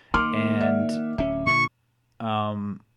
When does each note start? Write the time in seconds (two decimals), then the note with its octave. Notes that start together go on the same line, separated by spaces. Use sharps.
0.14 D#3 A#3 C6 D6 F6
0.60 D5 E5 F#5
1.18 D1 C#4 E5
1.47 A#2 D3 C#6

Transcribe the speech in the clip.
and um,